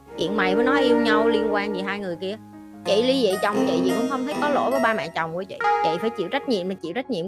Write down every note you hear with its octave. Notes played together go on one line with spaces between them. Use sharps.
D4 A#4
F3
D#5 F#5
C2 F2 C4
D#4 A#4 F5
E2 G3
E5 A#5
G#4 A#4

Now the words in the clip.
Chuyện mày với nó yêu nhau liên quan gì hai người kia? Chị ly dị chồng chị gì cũng không thấy có lỗi với ba mẹ chồng của chị. Chị phải chịu trách nhiệm mà chịu trách nhiệm.